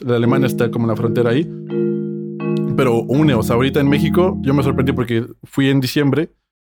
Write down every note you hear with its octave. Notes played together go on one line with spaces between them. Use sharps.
D#3 G#3 C#4 F4 A#4
D#3 G#3 C#4 F4 A#4
D#3 G#3 C#4 F4 A#4
D#3 G#3 C#4 F4 A#4
F2 C#3 F3 G#3 D#4
F2 C#3 F3 G#3 D#4
F2 C#3 F3 G#3 D#4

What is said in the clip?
El alemán está como en la frontera ahí pero une, o sea, ahorita en México yo me sorprendí porque fui en diciembre